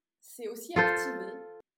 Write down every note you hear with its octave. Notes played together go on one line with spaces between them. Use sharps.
F4 A4 C5